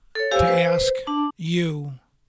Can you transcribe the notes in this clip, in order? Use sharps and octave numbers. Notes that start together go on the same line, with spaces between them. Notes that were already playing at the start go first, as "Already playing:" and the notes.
A4 C#5
G4 C5 F5 G#5 E6
B4 C5
D4 A5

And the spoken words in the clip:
to ask you